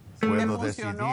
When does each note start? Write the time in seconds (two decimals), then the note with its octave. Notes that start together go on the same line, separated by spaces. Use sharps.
0.23 A3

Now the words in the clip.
puedo decidir,